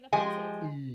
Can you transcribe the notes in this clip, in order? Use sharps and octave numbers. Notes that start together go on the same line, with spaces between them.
F3 G#3 G4 D#5 G#5